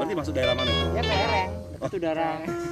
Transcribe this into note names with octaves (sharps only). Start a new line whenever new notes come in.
F2
D5
D5
E2 C#5
A4
F2 A#4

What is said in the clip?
Berarti masuk daerah mana itu? Ya kelereng. itu daerah